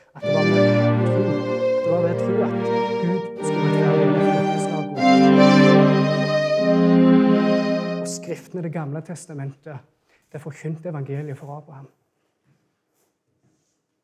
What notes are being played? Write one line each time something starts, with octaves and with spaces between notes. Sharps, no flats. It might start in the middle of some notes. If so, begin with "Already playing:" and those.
A#2 G3 D4 D5
C5
A#2 G3 A#3
A#4
D#3 G3 D4 A#4
G5
D3 G3 C4 F5
D5
D#5
F3 G#3 C4
D#5